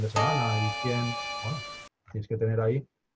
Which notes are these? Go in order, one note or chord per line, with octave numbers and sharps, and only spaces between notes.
A4 D5 D#5 F5 G#5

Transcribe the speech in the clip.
de semana? ¿Y quién? Bueno, tienes que tener ahí